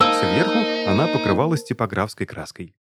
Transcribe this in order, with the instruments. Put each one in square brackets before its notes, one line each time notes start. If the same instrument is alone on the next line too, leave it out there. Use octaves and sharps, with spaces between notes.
[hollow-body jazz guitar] A#3 [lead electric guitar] D#4 [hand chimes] A#4 C5 A5 [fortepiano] E6